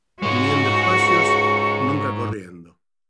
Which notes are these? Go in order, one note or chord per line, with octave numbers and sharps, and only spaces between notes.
C#2 G#2 G#3 F#4 C#6